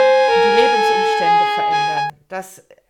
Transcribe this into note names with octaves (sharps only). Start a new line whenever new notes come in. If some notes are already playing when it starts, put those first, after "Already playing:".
Already playing: C5 G#5
A#4
A4
G#4
G#5